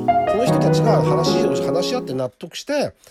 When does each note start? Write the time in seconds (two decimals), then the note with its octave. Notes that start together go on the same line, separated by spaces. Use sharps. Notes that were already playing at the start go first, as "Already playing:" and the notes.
Already playing: B2 G#3 D#4
0.08 F5
0.27 D#5
0.47 D#3 F#3 B3 D#4 C#5
0.67 B4
0.87 A#4
1.07 F#4
1.26 F3 G#3 C#4